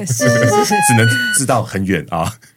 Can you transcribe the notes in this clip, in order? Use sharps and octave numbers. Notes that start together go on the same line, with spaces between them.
D5
G#4
G#5
F#6